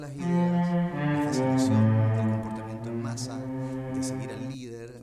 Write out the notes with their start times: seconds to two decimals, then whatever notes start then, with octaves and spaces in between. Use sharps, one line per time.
0.19 F3
0.94 D3
1.31 C3
1.68 A2
2.44 A2
2.81 A#2
3.18 C3